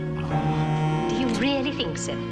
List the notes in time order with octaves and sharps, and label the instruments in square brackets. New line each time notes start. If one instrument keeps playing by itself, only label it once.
[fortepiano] D2 G5 [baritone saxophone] D#3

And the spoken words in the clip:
Do you really think so?